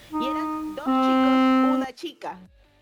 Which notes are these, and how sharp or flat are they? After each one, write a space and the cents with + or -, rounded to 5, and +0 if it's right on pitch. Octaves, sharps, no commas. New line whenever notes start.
D#4 -10
C4 -5